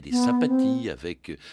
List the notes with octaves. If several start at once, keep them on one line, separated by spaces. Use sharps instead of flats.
B3
C4